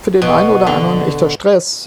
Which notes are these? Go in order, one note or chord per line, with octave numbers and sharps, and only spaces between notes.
B2
D3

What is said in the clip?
für den einen oder anderen echter Stress,